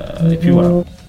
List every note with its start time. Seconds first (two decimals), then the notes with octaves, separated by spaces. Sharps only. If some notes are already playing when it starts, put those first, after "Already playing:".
0.19 E3
0.41 F3